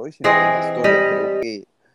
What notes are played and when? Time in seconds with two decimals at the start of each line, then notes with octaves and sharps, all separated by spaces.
0.24 E3 C4 G#4 D#5
0.84 G3 D#5